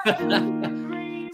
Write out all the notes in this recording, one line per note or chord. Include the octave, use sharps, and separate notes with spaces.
D#3 A#3 F4